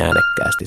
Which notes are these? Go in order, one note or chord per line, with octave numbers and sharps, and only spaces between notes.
F6